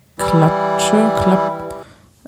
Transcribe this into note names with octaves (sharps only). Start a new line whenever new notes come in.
E3 G3 E4